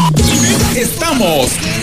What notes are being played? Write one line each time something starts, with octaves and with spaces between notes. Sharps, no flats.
A#3 B3 F4 G#4 C5 C#5